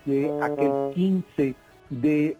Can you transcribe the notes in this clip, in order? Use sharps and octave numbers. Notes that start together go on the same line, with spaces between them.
D3
C#3